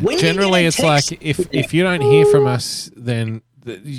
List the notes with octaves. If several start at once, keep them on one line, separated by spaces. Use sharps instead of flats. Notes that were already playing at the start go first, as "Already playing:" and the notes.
G#4